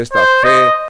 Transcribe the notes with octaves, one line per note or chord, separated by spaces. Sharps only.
C5
D#5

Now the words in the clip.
esta fe,